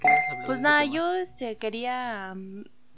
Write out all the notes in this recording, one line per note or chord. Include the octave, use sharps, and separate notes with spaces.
F#5 C7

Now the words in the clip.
querías hablar? pues ese nada, yo este quería mm,